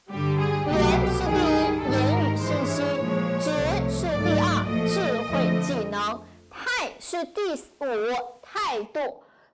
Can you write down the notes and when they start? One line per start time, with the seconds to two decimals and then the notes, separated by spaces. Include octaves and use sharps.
0.11 G2 D3 G3 G4
0.39 G#4
0.67 C2 B2 F#3 A3 G4
1.26 G2 D#3 G3 G#4
1.82 G#2 D#3 G3 A4
2.11 A#4
2.39 G2 E3 G#3 C5
2.68 C#5
2.97 A#2 F3 G#3
3.53 C2 C3 F3 A3
4.10 G#2 D#3 F#3 A3 D5
4.67 A#2 F3 A3 D#5
5.25 F2 D3 F3 A3